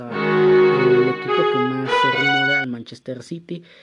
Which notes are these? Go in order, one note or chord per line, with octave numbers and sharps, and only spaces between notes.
D#3 G#3 C#4 F#4
G#4
B4
F#5